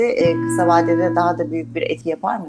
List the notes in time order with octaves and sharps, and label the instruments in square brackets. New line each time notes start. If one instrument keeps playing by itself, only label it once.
[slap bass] A#2 C#4 [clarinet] E4